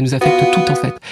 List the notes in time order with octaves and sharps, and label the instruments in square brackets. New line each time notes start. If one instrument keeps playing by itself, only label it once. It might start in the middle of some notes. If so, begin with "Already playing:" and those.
[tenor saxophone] B3 [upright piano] F4 F#4